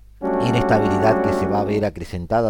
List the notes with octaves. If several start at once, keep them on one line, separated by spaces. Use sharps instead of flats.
F#3 G3 A3 C#4 D4 F#4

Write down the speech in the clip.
inestabilidad que se va a ver acrecentada